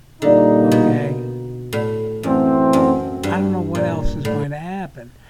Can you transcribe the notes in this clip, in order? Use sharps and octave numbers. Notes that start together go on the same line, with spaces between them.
A#2 D3 G3 A#3 D#4
B2
A2
F#2 E3 A3 C4
F#2
G2
A#2
A2